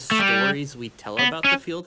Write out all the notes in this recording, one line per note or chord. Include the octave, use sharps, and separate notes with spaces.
A3
G3
B3
C#4